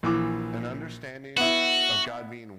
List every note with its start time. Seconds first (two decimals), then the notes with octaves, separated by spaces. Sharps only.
0.03 A#1 E3 D6
1.37 B3 E4 F#4